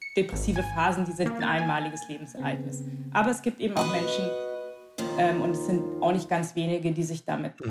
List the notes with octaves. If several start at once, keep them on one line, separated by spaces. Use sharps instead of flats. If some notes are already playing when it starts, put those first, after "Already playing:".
C#7
G#1
G#5
A#3
A6
G#5
C#3 B3 C4
F#4 B4 D#5
D#2 D#3 F3